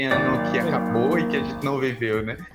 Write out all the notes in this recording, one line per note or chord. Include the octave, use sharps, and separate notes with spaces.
G#1 F#3 A#3 D5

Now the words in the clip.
ano que Sim. acabou e que a gente não viveu, né?